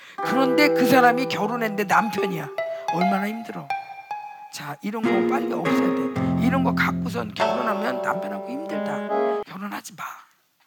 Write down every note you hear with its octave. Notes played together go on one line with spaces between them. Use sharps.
E3 G4
G#5
G4
E5
G#5
F5
G5
G#5
A#3 B3 F4 G4 G#4 A#4
B3 C4 G#4 A#4 C#5
F2 A2 C3
F#3 G3 A3
G#3
A#3 C#4 G#4 E5